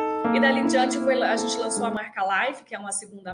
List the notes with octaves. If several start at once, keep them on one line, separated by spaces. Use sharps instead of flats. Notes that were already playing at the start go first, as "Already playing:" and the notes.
Already playing: D#4 A4
A#3
E4
C4
A4
G#3